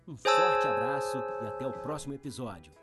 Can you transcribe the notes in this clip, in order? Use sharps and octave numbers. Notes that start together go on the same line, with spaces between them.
G#4 C5 C#5 G#5 A5 E6